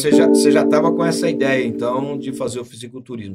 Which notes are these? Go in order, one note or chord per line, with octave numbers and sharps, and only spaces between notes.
A#3 D4 G4 A4